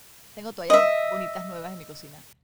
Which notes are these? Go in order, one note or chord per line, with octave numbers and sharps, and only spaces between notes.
D#5 E5